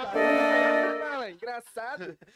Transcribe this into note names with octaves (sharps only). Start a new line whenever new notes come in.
A3 A#3 D4 A4 D5 D#5